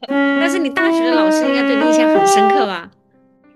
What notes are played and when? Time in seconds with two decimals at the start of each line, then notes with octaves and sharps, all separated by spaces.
0.10 C#4
0.78 E4
1.12 D#4
1.47 C#4
1.81 D#4
2.14 G4